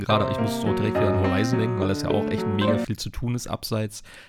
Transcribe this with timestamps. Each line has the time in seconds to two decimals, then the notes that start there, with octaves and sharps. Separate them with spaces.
0.09 C3 C5
0.38 A#3
0.66 F#3
0.95 F#2 D#5
1.24 C4
1.52 F#3
1.81 D3
2.10 A3
2.38 F#3
2.61 C5
2.67 A#2 D5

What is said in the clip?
Gerade, ich muss auch direkt wieder an Horizon denken, weil das ja auch echt mega viel zu tun ist, abseits